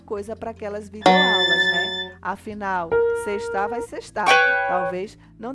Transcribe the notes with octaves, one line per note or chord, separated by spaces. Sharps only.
F#3 A6
A#4
B4 C#5 G5 C#6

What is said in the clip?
coisa para aquelas videoaulas, né? Afinal, sextar vai sextar. Talvez não